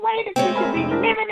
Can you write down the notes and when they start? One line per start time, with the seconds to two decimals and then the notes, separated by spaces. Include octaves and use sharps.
0.36 G#3 A3 C4 C#5 G5
0.56 A#4 G#5 B5
0.75 F2 C3 D7
0.91 D4 A#4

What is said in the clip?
way that you should be living